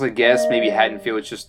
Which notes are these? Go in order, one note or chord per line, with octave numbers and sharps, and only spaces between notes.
A#3 D#5
G3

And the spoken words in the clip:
to guess, maybe Haddonfield's just